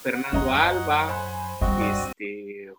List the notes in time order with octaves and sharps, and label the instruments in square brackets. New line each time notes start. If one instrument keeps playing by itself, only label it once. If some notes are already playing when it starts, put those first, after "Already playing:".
[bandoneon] F#5
[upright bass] F#2 [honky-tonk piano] C#5 D#5 A#5
[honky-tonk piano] C5 G#5 B5
[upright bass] G2 [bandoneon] C4 F#4 [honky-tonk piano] D#5
[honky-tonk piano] D5 D#7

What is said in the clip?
Fernando Alba, este,